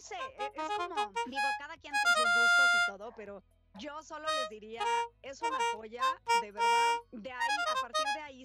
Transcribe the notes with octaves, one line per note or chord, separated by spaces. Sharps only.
C5
G#4
D#4
G#4
F4
G#4
A#4
G#5
G#5
F5
D#5
F5
D#5
G#4
A#4
A#4
C5
A#4
C5
A#4
A#4
A#5
G#5
F5
D#5
C5
D#5
G#5